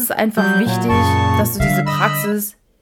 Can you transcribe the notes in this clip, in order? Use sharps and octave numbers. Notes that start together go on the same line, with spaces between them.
F#3 G3 G6
A#2 F#3
F#2 C#3 A5 C#6
D3 G3 E5 F5
D#5 B5 E6